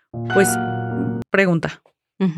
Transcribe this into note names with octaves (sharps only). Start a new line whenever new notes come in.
A#2
F#5 F#6
F#3 A#3
F5 F6
A#2
F#3 A#3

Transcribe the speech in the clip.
Pues mm, pregunta.